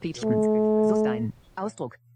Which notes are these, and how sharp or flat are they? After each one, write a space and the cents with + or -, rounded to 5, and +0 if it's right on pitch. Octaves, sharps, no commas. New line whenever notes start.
A3 -40